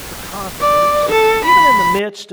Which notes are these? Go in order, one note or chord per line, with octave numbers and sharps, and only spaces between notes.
D5
A4
B5